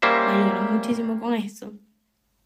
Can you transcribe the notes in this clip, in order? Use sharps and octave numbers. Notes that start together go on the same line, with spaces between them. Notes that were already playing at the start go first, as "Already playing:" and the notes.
G3 A#3 C#4 C5 E5